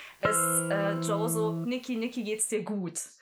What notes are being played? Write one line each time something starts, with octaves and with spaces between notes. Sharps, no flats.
E3 C5 C6 E6 F6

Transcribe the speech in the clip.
ist äh, Joe so, Niki, Niki, geht's dir gut?